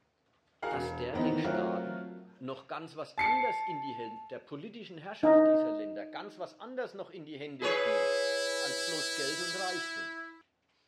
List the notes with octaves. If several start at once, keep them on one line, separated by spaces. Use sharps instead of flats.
F#4 G#4 A#4 F5 F#5
E1
D#3 E3 B3 C4 D#4
F#3 A3 C4 F4 F#4 A#4
A5 C7 C#7
D#4
E4 G#4 B4 C#5